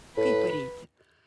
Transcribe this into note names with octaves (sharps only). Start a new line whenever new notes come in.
A2 B4